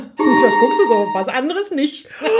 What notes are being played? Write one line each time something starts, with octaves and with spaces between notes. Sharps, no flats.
D#4 G4 G#4 A#5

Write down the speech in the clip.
was guckst du so? Was anderes nicht.